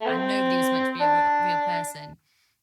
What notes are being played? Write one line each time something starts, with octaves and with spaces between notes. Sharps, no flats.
A3
C4
D4